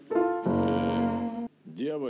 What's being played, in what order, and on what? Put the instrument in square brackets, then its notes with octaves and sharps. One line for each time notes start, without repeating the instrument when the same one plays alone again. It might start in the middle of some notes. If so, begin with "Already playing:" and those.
[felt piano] F4 A4
[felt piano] F#1 [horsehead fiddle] A#3